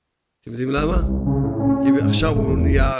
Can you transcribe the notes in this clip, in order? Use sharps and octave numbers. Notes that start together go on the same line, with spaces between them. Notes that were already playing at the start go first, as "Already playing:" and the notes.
G#1
C2
C#3
A2
C#4
G#2
D#1
A3
E2
F#1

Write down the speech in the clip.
אתם יודעים למה? כי עכשיו הוא נהיה,